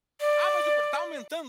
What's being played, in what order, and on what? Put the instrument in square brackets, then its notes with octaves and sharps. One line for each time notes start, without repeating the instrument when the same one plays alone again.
[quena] D5